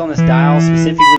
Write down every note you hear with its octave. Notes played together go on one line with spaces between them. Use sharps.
E3
B5